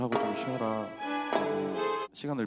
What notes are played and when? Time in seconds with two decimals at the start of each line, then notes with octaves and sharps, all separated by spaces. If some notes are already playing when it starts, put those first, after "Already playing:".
0.12 C#3 A#3 E4
0.98 D4 B4 G#5
1.33 D3 E3 E4
1.72 G#4 A4 C5